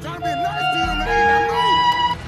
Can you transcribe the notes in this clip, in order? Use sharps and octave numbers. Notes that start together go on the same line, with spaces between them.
F5
F#5 F6
A#4 G#5
B5